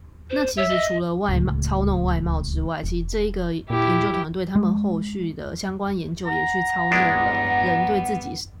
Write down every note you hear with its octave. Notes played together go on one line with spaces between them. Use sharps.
C5
C#5 E5
D#5
D1 C#2
E1
A#2 E4 G4
G#3
F#5 A#5
G2 G3 G#3 B3 D4 E4